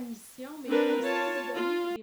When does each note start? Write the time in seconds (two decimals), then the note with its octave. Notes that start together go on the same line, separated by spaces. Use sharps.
0.68 C4 D4 A#4 B4
1.01 F4 C#5 A5
1.54 F4